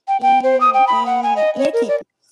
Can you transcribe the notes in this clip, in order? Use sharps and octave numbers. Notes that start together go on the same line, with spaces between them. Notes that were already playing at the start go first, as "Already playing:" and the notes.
G5
G5
C5
D#6
G5
B5
F#5
G#5
D#5
C#5
A#4
D5